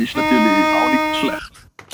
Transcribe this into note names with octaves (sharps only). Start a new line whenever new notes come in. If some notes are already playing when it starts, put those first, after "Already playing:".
D#4